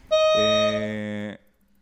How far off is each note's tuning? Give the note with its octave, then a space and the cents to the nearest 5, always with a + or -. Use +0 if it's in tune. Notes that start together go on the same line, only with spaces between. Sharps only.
D#5 +5